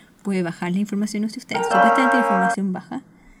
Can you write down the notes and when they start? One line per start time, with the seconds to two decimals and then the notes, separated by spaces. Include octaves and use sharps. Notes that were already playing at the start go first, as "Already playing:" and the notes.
1.54 A#4 G5 A#5
1.71 A#3 C#4 D5 F5 B5 E6 G6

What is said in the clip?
puede bajar la información de ustedes. Supuestamente la información baja,